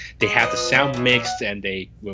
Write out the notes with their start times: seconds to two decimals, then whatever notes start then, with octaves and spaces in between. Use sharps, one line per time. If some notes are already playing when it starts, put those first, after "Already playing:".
0.21 G#3
0.39 F3 C4 B4 D#5
0.72 C#3 F3 C4
0.94 B2 E3
1.09 A#2 E3
1.25 F#5